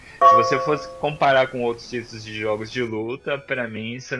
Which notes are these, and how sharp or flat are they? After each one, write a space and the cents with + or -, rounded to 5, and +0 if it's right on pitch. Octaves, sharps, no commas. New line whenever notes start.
C5 +0 F5 -45 C#6 +15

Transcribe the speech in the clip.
Se você fosse comparar com outros títulos de jogos de luta, pra mim, se eu